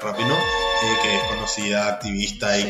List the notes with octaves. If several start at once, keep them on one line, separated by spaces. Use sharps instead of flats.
A#3 C#5 A5 A6